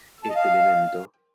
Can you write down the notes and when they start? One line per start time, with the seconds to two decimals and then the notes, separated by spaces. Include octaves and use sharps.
0.24 A5
0.30 D#5
0.36 F5